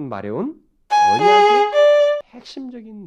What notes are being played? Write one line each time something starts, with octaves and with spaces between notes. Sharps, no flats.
G#5
G#4
D5